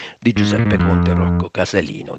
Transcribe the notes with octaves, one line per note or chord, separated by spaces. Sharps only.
G#2
A#2
G#2
F#2
F2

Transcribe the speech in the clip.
di Giuseppe Conte, Rocco Casalino,